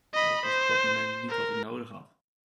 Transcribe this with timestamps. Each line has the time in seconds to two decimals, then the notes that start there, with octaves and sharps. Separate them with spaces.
0.14 D#5 B5
0.46 C5
1.29 A#4